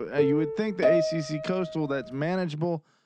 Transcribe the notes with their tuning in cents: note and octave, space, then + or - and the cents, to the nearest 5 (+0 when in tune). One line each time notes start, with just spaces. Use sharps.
A4 +15
D#5 +20